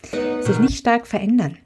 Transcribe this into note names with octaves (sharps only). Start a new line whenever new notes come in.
B3 D#4
B2 D#3